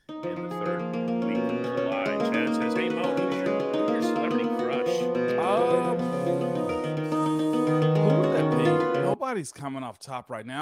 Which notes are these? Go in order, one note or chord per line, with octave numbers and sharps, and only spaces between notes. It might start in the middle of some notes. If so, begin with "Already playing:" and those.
D#4
F3
F3
G#4
F3
A#3
A#3
A#3
C#4
B2
B2
C#4
C#4
B4
G#3
A#3
D#4
A#3
B4
F#4
B4
C#4
F#3
B4
G#3
G#3
D#4
A#3
F4
A#3
B3
B3
F#4
B3
F3
B3
B2
G#3
B2
F3
F3
F3
B3
C#3
F3
B3
D#4
A#4
D#3
D#3
D#4
D#4
D#4
B3
D#3
D#3
G#3
C#4
F#4
D#3
B3
F4
B4
C#3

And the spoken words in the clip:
in the third week of July. Chad says, "Hey Moan, who's your who's your celebrity crush?" Uh, who would that be? Nobody's coming off top right now.